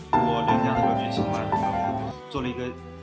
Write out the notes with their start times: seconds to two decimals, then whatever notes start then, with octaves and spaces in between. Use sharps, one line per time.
0.13 C3 D#3 A#3 A5
0.47 A#2 A3 C4 A5
0.75 F5
0.83 A2 G3 C4 G5
1.17 G2 D#3 G3 C4
1.52 A2 G3 C4 A5
1.63 G5
1.73 F5
1.84 A2 G3 C4 G5